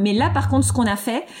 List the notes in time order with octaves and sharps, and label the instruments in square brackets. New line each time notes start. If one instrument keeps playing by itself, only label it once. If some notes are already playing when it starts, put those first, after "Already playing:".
[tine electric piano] E2 G2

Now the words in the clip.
Mais là, par contre, ce qu'on a fait,